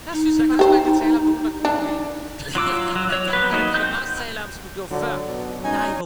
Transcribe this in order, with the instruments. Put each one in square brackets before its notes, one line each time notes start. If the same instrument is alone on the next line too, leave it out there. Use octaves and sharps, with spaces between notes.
[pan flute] D#4
[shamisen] G4 C5
D4
[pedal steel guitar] F#3 F4 D6 E6
F#3
C#5
F#3 B3 B4
A#3 D#4 F#4
G#3 C4 G6
[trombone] D3 [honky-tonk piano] F#3 F#4 D5
[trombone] B2
[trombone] C#4 [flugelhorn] D#4 [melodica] G#5